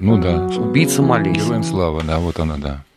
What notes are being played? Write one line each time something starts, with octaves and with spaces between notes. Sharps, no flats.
F#3
F#4
B3
C#3
E3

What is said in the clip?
Ну да. Убийца Малейси. Героям слава, да, вот она, да.